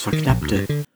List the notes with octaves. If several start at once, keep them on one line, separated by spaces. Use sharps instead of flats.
D#3
A#1
D2
G2
D3